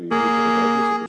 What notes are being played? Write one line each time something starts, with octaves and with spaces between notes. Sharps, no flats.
A#3 G#4